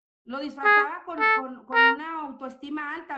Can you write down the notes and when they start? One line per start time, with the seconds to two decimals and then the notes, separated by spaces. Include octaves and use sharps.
0.64 G#4
1.20 A4
1.74 A#4